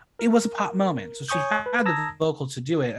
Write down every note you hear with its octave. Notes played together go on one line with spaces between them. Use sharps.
A#4
C#5 G#5 C#6 D#6 G6
B4
A5 A#5 D#6 E6 G#6 A#6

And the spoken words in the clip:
it was a pop moment. So she had the vocal to do it.